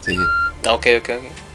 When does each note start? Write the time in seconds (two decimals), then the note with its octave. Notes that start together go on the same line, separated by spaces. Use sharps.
0.06 A6
0.12 F7
0.17 F6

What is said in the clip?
Sí. Ok, ok, ok.